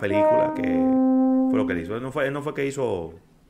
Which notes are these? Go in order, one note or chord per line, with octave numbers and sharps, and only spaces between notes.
D#4
C4